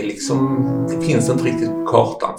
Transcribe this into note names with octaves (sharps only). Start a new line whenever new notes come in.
C#4
E3
E4